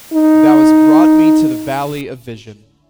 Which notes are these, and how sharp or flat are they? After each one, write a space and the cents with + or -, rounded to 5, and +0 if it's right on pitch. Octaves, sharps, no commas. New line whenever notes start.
D#4 +0